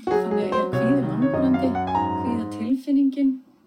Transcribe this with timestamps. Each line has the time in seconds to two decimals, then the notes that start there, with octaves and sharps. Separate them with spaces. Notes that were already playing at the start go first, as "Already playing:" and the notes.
0.07 F#4
0.11 F#3 G#4
0.31 G#4
0.43 F#3
0.52 C5
0.72 C2 C#5
1.03 D#3
1.22 C#5
1.34 F#2 D#5
1.54 F5
1.64 F#2
1.75 F#5
1.87 G#5
1.95 G#2 A#5
2.26 G#2